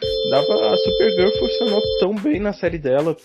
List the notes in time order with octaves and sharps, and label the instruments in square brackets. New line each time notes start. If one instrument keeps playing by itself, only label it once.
[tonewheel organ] A4 C5